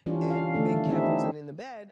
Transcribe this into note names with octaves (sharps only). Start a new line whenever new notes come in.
E3 G3 C#4 D4 F4
F5
D3 A3 D4 A4
D#3 C#4
D#3 G3 C4 D#4 E4 E5